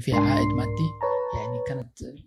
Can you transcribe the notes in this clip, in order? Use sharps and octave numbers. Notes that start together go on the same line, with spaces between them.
C2 G#2 D4 A#4 C6 C7
B4 C#5 A5 A#5